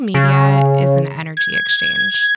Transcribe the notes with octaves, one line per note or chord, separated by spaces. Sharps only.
C#3
G#6